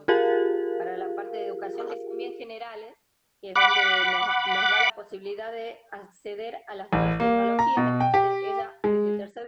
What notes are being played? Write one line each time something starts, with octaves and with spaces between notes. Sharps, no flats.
F4 G4 G#4 A#4 F5
F#5 B5 D6
A1
A#3
A#5
B2
G5
G4
G#3